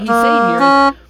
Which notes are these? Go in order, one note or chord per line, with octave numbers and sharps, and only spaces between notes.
A#3
C#4